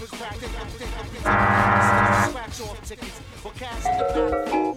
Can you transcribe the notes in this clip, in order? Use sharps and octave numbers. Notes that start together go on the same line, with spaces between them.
G2 A#2 G3 G#3
G#4 F5 F#5
A#4 B4 C#5
D#4 A#4 C5
G#4 B4 C#5 F5
D#4 F#4 G#5 A#5